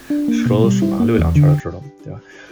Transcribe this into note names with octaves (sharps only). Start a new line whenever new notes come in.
D4
A#3
B2
G3
E4
A#3
E2
D3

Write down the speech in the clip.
说是马溜两圈就知道了，对吧？